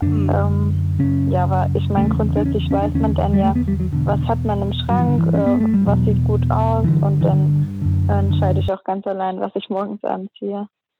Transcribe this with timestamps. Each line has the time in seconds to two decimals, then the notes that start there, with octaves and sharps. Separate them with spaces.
0.02 F#2 D3 D4
0.99 F#2 C#3 C#4
1.97 E2 C#3 A3
2.37 D4
2.46 C#4
2.71 C#4
2.82 D4
2.94 E2 D3 C#4
3.33 G3
3.43 A3
3.55 B3
3.68 G3
3.80 F#3
3.92 E2 B2 D3
4.89 G2 D3 F#3
4.99 E3
5.08 D3
5.18 E3
5.34 C#4
5.46 B3
5.60 A3
5.74 G3
5.86 E2 B2 F#3
6.84 G2 D3 E3
7.21 E3
7.32 D3
7.82 F#2 D3
8.30 D3